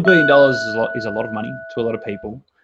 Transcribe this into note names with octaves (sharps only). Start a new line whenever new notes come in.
E5 F#6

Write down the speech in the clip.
billion dollars is a lot is a lot of money to a lot of people.